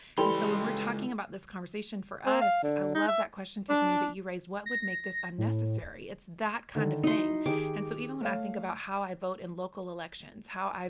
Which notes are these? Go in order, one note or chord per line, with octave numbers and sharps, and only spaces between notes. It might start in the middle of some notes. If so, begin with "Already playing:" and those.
C#2 E3 G3 A4 G5 B5 C6
C4
F5
D3
D#4
E5
D4
A#6
A2
D3 D#3 A4
F#3 D#4 E4 C6
D#3 G4 G#4 D6
A3 C#5 F5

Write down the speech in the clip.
And so when we're talking about this conversation for us, I love that question, Tiffany, that you raised. What would make this unnecessary? It's that kind of thing. And so even when I think about how I vote in local elections, how I